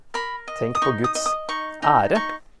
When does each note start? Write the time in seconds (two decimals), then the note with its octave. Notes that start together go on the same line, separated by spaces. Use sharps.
0.14 A#4 B5
0.48 D#5
0.75 D#6
0.82 D#4 C#6
1.04 D#6
1.15 D#5
1.26 D#6
1.49 D#4 C#6
1.82 D#4
2.15 D#4 C#6